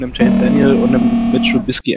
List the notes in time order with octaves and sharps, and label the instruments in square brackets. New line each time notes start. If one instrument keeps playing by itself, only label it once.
[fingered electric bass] G3 A#3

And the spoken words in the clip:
dem Chase Daniel und dem Mitch Trubisky